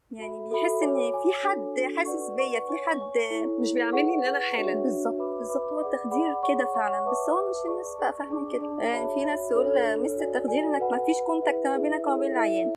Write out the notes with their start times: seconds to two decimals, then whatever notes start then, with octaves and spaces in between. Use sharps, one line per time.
0.19 F#4 A4 E5 B5
0.50 F#4 A4 E5 B5
0.81 C#5 G#5 D6
1.12 C#5 G#5 D6
1.43 D4 F#4 A4
1.74 D4 F#4 A4
2.05 B4 D5 F#5 C#6
2.37 B4 D5 F#5 C#6
2.68 C#5 G#5 C#6
2.99 C#5 G#5 C#6
3.30 E4 A4 C#5
3.62 E4 A4 C#5
3.93 G#4 B4 F#5 C#6
4.24 G#4 B4 F#5 C#6
4.55 D4 F#4 C#5 E5
4.87 D4 F#4 C#5 E5
5.18 B4 E5 B5 D6
5.49 B4 E5 B5 D6
5.80 G#4 D5 F#5 B5 D6
6.11 G#4 D5 F#5 B5 D6
6.42 C#5 F#5 C#6
6.74 C#5 F#5 C#6
7.05 B4 E5 A5 D6
7.36 B4 E5 A5 D6
7.67 G#4 D5 A5 C#6
7.98 G#4 D5 A5 C#6
8.30 D4 G#4 D5 A5 D6
8.61 D4 G#4 D5 A5 D6
8.92 F#4 C#5 E5 B5
9.24 F#4 C#5 E5 B5
9.54 D4 A4 C#5
9.86 D4 A4 C#5
10.17 F#4 A4 D5 G#5
10.48 F#4 A4 D5 G#5
10.79 B4 F#5 B5
11.10 B4 F#5 B5
11.42 E4 G#4 B4 E5
11.73 E4 G#4 B4 E5
12.04 E4 A4 C#5 E5
12.35 E4 A4 C#5 E5